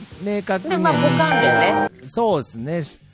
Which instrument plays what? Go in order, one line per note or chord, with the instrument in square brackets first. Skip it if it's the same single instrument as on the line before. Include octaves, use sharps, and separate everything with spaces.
[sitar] E3 D4 [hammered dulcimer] E5 [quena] A#5
[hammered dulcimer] A#4 F5 [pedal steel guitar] G5
[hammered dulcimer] G#2 G3 G#3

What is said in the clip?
明確に認識は、ねそうですね。